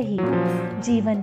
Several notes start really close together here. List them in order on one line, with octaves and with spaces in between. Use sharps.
F#3 A#2 C#4 F3